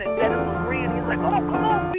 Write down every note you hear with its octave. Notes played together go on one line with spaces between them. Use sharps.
A3 D5
E2 A4
F4
E2
F3 F4
D3
F3
D3
F3
D3
E2 F4
D3 F4